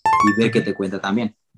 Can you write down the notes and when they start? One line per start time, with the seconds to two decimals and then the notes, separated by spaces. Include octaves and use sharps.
0.06 A5
0.13 C6
0.20 C#6
0.27 A6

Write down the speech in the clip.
y ver qué te cuenta también.